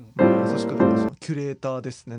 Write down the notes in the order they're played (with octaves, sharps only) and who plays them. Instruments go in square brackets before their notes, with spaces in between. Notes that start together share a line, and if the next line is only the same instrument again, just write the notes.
[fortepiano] A2 G3 C4 F4 C5 [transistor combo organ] A3
[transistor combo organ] A#3
A#3
[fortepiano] A2 G3 C4 F4 C5 [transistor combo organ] A3